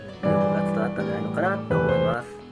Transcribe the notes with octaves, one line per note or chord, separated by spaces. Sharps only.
G2 E3 G3 D5
A2 E3 G3
E2 C3 E3 A3 B4
C5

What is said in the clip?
うん。魅力が伝わったんじゃないのかなって思います、